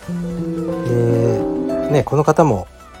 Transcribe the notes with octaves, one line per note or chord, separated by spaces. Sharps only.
F3
B4
E3
A#4
C5
C#4
C#4
G4
D#4
C4
E5
F4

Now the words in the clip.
でねこの方も